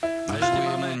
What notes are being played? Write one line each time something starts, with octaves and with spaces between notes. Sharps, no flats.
E4
F4